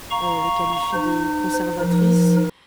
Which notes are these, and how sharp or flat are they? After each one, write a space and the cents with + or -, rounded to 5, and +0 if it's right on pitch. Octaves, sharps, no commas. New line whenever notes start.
F5 +0 A#5 +0 C#6 +0
D#4 -40 C5 -35
F3 +0 D#4 +0 A#4 +35